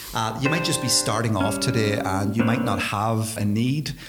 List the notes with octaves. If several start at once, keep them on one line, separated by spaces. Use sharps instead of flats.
D4 G4 C5
G3 C#4
A#3 C4 D4 B4 C#5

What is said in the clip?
Uh, you might just be starting off today, and you might not have a need,